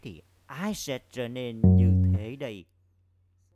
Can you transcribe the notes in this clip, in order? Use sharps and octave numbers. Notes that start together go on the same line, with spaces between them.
F#2